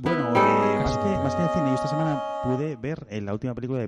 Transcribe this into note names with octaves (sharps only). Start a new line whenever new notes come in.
B3 E4
G3 C#4 D#4 A4 D#5
G#4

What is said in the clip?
Bueno, eh, más, que, cumpleaños. más que en el cine, yo esta semana pude ver eh, la última película de,